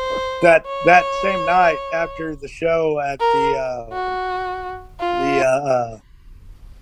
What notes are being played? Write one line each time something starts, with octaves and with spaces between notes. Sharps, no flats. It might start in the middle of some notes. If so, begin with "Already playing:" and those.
Already playing: C5
C#5
A#4
F#4
F4